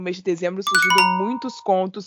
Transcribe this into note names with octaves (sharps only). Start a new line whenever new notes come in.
D6
F#6
C#7
B5
A#5